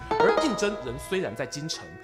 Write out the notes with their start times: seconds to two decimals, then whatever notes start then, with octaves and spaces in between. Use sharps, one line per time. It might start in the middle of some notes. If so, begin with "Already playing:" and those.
0.11 A4
0.20 A#4
0.29 G#4
0.37 D#5